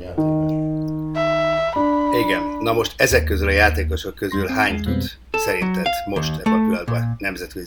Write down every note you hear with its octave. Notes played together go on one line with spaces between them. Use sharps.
D#3
E5
D4 B5
D#2
F2 G3 C6 A#6
C4
E2 G#3 C7
F2 B2 G3 G#3 B3 C4
A4
F#3
F5
D#2
A3
A#2